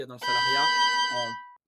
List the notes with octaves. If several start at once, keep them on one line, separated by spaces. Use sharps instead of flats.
B5 G6